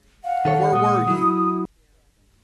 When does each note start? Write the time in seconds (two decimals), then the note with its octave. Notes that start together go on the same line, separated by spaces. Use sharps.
0.24 F5 F#5
0.45 D#3 A4 C#5
0.72 A#2 G#3 D#6
1.08 F#3 E4